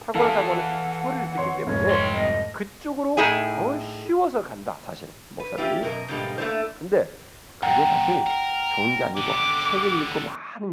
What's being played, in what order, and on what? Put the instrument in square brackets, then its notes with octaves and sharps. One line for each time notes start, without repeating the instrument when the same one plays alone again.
[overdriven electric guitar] E3 G#4 [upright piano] A4 F5 [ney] F#5
[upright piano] C#5 C6
[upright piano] F1 G#2 [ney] C#5
[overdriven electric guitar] C2 C6
[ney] D#5
[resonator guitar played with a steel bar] A2 D#4 E4 G#4 G#5
B4
A#3 C#4 E4 F4 G4
F#2 B2 A#4 D#5
G#2 B2 D3 G3 G#3 A#3
A3 A#3 D4 E4 C5
[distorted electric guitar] E2 G2 [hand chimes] F#5 G5 A#5
[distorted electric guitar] A#4
[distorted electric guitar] D3 B3 [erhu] D6